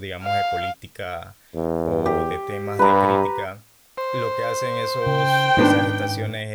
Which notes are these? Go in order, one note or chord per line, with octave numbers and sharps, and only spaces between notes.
F5
E2
G4
G2 B4 A#5
C5
C#3 G5
G#2 D#3 B3 C#4 D4